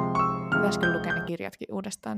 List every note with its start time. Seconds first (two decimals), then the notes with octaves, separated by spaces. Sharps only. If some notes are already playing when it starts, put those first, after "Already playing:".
Already playing: C3 F3 G#3 C6
0.15 C#6
0.19 E6
0.52 C3 F3 G#3 F6
0.83 G6
1.10 G6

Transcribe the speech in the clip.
Pitäisikö lukea ne kirjatkin uudestaan?